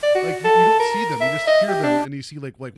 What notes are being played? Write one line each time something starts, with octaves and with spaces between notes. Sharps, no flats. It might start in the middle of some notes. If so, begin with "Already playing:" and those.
D5
F#4
A4
A#4
E5
D#5
G4
D4